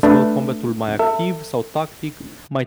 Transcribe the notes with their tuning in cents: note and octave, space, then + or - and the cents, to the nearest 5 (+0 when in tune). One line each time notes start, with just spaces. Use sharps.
A3 +0 D4 +5 B4 +0
A4 +35 E5 +0